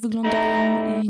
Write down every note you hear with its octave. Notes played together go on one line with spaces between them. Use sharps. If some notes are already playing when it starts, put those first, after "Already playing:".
A3 D#4 E4 A#5